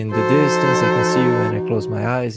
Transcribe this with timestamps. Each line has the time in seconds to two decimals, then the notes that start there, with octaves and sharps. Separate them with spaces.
0.12 F3 D#4 F#4 A4 C5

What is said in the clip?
in the distance, I can see you when I close my eyes.